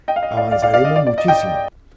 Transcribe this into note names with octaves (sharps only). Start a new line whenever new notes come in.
D#5 G5
F5
D#5
D5 F5
D5 F5
D5 F5
D5 F5
D#5
D5
D5
D#5
D#5 G5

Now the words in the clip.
Avanzaremos muchísimo